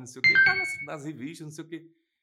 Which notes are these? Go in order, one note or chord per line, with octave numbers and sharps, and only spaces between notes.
C7
G6
C#7